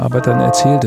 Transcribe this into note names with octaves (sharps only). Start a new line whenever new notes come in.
D#4
A3
F3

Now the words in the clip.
Arbeit dann erzählte.